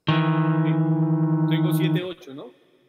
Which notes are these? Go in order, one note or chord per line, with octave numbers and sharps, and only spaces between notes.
D#3 E3